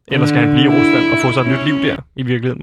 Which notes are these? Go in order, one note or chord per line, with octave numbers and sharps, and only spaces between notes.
D3
E4
C#4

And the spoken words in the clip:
eller skal han blive i Rusland og få sig et nyt liv der, i virkeligheden